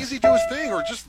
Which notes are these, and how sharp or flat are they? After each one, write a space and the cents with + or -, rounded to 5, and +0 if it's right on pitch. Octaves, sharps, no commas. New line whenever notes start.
E5 +10